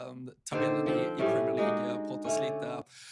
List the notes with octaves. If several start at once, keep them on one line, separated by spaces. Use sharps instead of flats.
D3 D#3 A4 C5
F3 C4
A2 G3 A3 C#4
G#3 D4 D#4 F#4
D3 A3 C#4